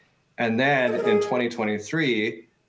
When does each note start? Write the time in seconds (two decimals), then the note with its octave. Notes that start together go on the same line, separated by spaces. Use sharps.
0.87 A4
0.92 D#5
0.98 A#4
1.03 G#4